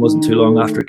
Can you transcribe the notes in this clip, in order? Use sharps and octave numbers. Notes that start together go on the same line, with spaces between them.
D#3
A3
A3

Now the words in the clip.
wasn't too long after it